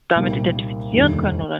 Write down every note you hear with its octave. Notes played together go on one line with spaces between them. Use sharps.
C2 A#2 G3 A#3 D#4
F1 D#2 D3 G3 A#3